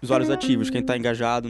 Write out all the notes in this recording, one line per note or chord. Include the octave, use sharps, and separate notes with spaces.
D#4
D#4
F#4
C4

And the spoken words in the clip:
usuários ativos, quem tá engajado